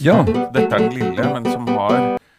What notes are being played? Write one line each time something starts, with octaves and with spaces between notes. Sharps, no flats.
C3 E3
A3
G3 B3
F#3 A3
G3
F#3 A3
F#3 A3
C4
G3 B3
G3 B3
G3 B3
G3 B3